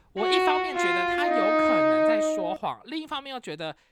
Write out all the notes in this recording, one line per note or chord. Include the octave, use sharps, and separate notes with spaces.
F#4
F4
D#4